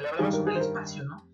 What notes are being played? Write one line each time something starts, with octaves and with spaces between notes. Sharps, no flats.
G2 D#3 G#4
A#4
G#4
C5
A#4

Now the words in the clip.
Le hablaba sobre el espacio, ¿no?